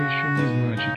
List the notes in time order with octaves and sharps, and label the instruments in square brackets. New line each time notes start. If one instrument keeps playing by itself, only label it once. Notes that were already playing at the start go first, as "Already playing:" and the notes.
Already playing: [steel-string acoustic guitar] C#3 [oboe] F#4
[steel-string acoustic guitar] G#3 B3 D#4
[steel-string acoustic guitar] C#3 [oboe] D#4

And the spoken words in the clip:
еще не значит,